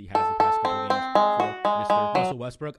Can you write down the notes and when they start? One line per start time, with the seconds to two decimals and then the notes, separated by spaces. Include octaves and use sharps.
0.15 A4
0.40 A4
0.65 C4
0.90 C4
1.15 G#3
1.40 F#4
1.65 G#3
1.90 G#3
2.15 F#3